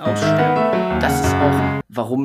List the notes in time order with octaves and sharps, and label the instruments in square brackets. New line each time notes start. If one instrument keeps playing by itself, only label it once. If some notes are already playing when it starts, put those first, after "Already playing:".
[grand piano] G#2 D#5
D#3 E5
B3 F#5
A3 E5
F#3
D#2
C#3 F#5
F#2
C#3
G#3